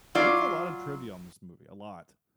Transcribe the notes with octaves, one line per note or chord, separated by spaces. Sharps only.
F#3 F4 D5